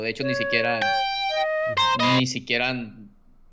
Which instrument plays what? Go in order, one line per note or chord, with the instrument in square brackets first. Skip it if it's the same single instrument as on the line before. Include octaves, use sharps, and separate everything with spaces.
[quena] C#5
[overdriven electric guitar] G5
[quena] D#5
[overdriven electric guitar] C5 [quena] A#5
[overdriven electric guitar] C5 D#5 [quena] B5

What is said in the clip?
De hecho, ni siquiera, ni siquiera